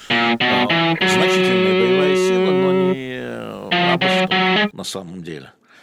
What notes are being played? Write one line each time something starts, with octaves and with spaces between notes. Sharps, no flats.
A#2
B2
E3
F#3
F3
F#3
F#3
G#3